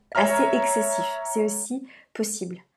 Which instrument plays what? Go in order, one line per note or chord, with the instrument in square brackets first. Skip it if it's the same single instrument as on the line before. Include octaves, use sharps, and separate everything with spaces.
[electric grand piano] C#5 E5 A#5 F6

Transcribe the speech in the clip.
assez excessif. C'est aussi possible.